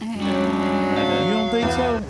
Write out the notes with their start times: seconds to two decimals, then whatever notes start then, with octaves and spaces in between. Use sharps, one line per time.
0.21 F#3 G3 C#4 D4
0.98 F5
1.62 E2 B3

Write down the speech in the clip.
Nah, that, uh, You don't think so?